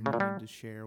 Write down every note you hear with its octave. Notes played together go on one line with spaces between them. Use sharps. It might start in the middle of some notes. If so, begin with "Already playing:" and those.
C#3
A#2
G3